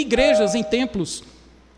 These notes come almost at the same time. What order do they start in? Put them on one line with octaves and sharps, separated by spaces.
A#4 G5 D#5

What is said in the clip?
igrejas, em templos